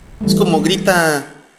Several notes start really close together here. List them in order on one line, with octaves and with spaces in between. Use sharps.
A3 G3 E3 B3